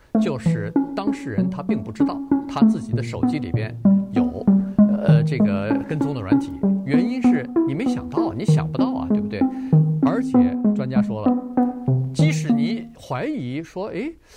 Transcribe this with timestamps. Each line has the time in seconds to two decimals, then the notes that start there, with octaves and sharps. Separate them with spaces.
0.15 A3
0.46 E3
0.76 C#4
1.07 C#4
1.38 F#3
1.69 A3
2.00 C#4
2.31 C#4
2.62 A3
2.93 A#2
3.23 B3
3.54 A#2
3.85 G3
4.16 B3
4.48 G3
4.79 G#3
5.08 D#3
5.40 G#3
5.71 C#4
6.01 C#4
6.32 C#4
6.63 G3
6.94 B3
7.24 B3
7.56 E4
7.86 B3
8.17 E4
8.48 D#3
8.79 C4
9.10 G#3
9.41 C4
9.73 D#3
10.03 C4
10.34 B3
10.64 G#3
10.96 G#3
11.26 B3
11.57 B3
11.88 C3
12.19 D#3
12.49 A#3